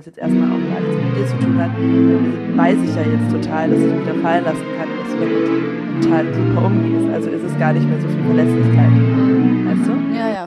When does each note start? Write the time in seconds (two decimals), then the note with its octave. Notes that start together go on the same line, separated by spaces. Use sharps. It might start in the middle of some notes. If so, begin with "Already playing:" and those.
0.18 D#3 F#3 B3 E4 A#4
0.56 D3 F3 G#3 A4 B4
0.94 B2 G#3 C#4 A#4 C5
1.32 A2 F3 A3 C4
1.70 A2 F3 A3 C4 E4 A4
2.08 E3 G#3 B3
2.46 F3 A3 C4 D#4
2.84 A2 F3 A#3 D4 A#4
3.23 D#3 F#3 A#3 D4
3.61 C#3 F#3 A3 C#4 E4 A4 B4
3.99 C3 F3 G#3 C#4 E4 A#4
4.37 D#3 G#3 C4 D#4 A#4 C5
4.74 D#3 F#3 A#3 D4 A#4 C5
5.12 C3 E3 G#3 C#4 E4 A4 B4
5.50 F3 A#3 D4
5.88 C#3 E3 G#3 B3 E4
6.26 A#2 G3 A#3 D4 A#4
6.64 E3 G#3 C#4 E4
7.02 E3 A3 D4
7.40 D3 F#3 A#3 D4 A#4
7.79 D3 F3 A3 D4
8.16 B2 G#3 B3 E4 A4
8.55 A#2 F3 A#3 C#4 A#4
8.92 C3 D#3 G#3 C4 A4
9.31 B2 F#3 B3 D#4
9.69 E3 A3 C#4